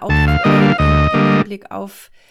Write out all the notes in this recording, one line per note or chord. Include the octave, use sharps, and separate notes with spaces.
D2 A5
F5
D3 G3 A#3 D#5
F5
D2 D#5
D3 G3 A#3